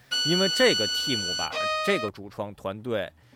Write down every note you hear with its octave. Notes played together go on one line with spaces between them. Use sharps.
F#6
D#5